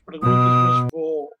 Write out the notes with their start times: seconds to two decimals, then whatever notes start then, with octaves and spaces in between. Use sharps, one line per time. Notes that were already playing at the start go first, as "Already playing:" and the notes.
0.22 B2 D#6